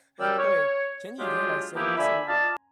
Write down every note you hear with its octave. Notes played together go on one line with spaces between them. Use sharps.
F#2 G3 D5 G5 E6 F6
C#5
F#3 G#3 D4 F4 G4
F3 A#3 B3 E4 G4
D3 E5 G#5 B5
F4 D5 D#5 F5 A5